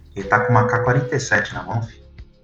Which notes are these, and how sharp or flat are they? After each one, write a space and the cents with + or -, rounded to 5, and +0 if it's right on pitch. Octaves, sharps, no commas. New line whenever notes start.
B4 +5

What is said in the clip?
Ele tá com uma K-47 na mão, filho.